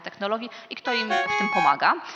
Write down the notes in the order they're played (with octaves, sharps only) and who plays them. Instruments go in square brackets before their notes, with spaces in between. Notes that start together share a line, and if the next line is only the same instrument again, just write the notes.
[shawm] B4
[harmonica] F4 F#4 G5 [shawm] C#5
[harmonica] G#4 [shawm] C#6
[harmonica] G5 G#5